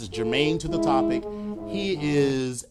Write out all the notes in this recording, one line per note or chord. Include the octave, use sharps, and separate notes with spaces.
F4 G#4 A4
G#3 E4
G#3
G#2 E4
G2 D3